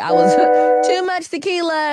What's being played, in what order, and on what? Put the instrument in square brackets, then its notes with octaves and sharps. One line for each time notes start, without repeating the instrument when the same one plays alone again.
[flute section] D#4 B4 D5 F#5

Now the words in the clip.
I was too much tequila.